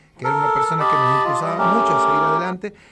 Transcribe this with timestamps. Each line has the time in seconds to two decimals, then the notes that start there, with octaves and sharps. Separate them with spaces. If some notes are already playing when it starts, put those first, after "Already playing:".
0.24 A4 A#4
0.80 G4 D#5 A5 B5
1.25 F4 D#5
1.41 G3 D#5
1.58 A3 C#4 G4 A#4